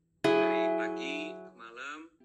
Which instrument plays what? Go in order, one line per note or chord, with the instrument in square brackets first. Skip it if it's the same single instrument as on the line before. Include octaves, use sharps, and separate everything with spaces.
[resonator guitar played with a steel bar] F#3 E4 G#4